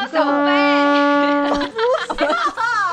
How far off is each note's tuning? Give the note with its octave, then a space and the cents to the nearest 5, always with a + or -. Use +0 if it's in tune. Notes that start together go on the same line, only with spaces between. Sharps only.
D4 -40